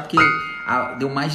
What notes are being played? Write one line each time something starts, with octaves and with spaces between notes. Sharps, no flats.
D#6 F6 F#6 C7 C#7